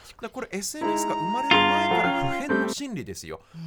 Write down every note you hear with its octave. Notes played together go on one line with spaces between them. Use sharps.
G#3 D#4 E4 A#5
G2 F4 G#4 C6
F3 F#4 A4
C#4 G5 F6
G3 A3 C4 G6